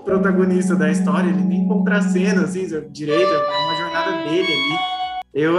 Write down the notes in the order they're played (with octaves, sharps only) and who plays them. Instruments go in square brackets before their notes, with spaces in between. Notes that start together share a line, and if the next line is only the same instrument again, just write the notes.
[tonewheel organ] F#3 G#3
[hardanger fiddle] D5
B5
E4
C#6
F#5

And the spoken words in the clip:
protagonista da história, ele nem contracena assim, direito, é uma jornada dele ali. Eu